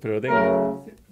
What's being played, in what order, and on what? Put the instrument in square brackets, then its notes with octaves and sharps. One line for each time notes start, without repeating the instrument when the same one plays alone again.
[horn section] C#3 F#3 A3 A#4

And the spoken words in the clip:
Pero lo tengo.